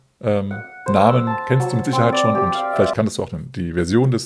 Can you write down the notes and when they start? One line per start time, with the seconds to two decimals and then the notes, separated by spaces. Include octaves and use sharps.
0.51 F#5
0.86 C5
1.05 E6
1.27 A5
1.60 F#3
1.93 C4
2.12 D5
2.35 G4
2.54 F5
2.73 E5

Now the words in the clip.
ähm, Namen kennst du mit Sicherheit schon und vielleicht kanntest du auch die Version des